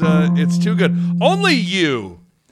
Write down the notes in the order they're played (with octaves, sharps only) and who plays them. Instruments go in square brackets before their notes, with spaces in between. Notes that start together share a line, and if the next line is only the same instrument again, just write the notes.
[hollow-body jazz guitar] F3 E4 C6